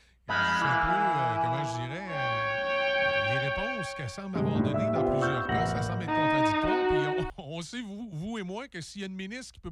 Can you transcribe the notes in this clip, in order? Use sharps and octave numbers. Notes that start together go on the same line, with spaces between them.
F2 G#3 D#4 B5 F6
E3 A#3 E4 G#5
C#5 G5
G2 C3 G#3
A2 G3 D4 D#4
E5 E6
B3 C4 D4 E4 F4 G4
B5 C#6 E6 F6 G6
A1 A#3 E4 F#5 A#6 F#7
D#4
F#4